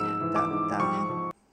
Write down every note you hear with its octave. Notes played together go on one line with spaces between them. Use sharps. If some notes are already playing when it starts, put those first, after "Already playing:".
Already playing: G#2 F3 E6
E3
D6
G#2
F3 C#6
F3